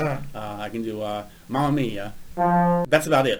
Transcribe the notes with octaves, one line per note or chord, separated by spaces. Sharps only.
F3